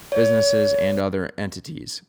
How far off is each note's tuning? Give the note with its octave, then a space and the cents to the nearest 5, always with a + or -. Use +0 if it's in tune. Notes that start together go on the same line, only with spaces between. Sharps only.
C#5 +30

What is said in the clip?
businesses, and other entities.